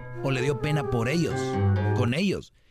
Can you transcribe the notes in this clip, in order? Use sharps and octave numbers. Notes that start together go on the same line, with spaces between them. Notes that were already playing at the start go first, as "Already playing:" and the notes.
Already playing: B2
F4
A4
G#4
G4
F#4
C3 G4
G2
F#4
G#2
F#4
G4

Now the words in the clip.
o le dio pena por ellos, con ellos.